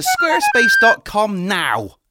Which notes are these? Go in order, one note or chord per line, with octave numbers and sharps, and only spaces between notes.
F#5
F6
A#5
G#5
G6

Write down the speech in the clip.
squarespace.com now.